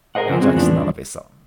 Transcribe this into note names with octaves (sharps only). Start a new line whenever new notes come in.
G#4 A#4 C5 D#5 F#5
C#3 F3 A3 C5 G#5
G3 C4 F#4 G#4
F2 A2 E3 F3 B3 D4
E2